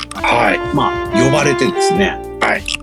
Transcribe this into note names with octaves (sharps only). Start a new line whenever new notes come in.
E4
F4
F4
E4
F4
G4